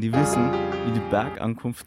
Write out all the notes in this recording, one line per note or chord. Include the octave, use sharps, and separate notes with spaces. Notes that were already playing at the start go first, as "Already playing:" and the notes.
F2 C#3 G3 F4 G#4
F4 G#4
G4
G4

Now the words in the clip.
die wissen, wie eine Bergankunft